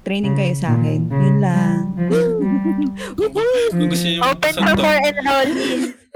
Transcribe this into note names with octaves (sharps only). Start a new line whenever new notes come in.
C#3
A#2
C#3
G3
F3
G3
F3
G3